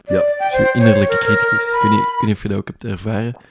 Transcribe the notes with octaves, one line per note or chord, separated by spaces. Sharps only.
D5
G5
C5
C#5
A#4
A#4
B5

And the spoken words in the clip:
Ja. Dus je innerlijke criticus. Ik weet niet, ik weet niet of je dat ook hebt ervaren.